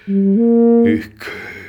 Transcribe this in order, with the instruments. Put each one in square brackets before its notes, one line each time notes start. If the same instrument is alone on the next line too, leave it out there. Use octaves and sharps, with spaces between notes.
[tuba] G3
A#3